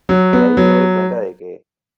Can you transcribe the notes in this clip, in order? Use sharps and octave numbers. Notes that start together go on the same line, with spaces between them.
F#3
B3
F#3